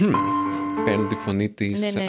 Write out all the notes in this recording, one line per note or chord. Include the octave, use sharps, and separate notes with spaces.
G2 C6
G2
A3